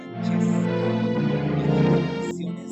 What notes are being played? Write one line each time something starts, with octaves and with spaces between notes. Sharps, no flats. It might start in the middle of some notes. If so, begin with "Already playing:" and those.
A#2 F3 A3
B4
D#2 D3 F3 G#3
A#4